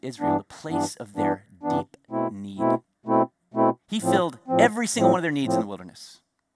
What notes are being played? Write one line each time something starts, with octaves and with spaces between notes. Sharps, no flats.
G2 E3 B3 D4
G2 E3 B3 D4
G2 E3 B3 D4
G2 E3 B3 D4
B2 A3 C4 E4
B2 A3 C4 E4
B2 A3 C4 E4
B2 A3 C4 E4
A2 F3 C4
A2 F3 C4
A2 F3 C4
A2 F3 C4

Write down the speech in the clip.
Israel the place of their deep need. He filled every single one of their needs in the wilderness.